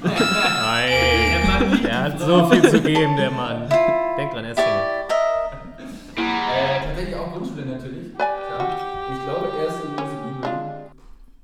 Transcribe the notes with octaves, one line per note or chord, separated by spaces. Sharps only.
E6 F6
D#2 A#3 G#5 D7
A4 C#5 A5
E4 F4
E4 G4 D5 C#6
A#4 D#5 E5
G3 A#3 E4 G#4 F#5 A#5 B5
G4 B4 D5 G#5
F#4
C#4
G#3 D4 F4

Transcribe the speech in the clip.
Ei, Der Mann liebt er hat so viel zu geben, der Mann. Denk dran, er ist Single. Äh, tatsächlich auch Grundschule natürlich, klar. Ich glaube, erste große Liebe.